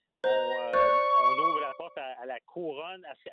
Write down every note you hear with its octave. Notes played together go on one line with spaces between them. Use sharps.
C5 A#5 F#6
C5 D5 C#6 F#6